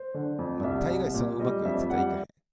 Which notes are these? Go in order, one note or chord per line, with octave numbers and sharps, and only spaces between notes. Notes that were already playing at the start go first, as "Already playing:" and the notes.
Already playing: C5
D3
F2
C2 E5
C2
A#2
G3 D#5
F2 E5
G3 F#5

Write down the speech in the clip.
まあ、大概そのうまく絶対いかへん。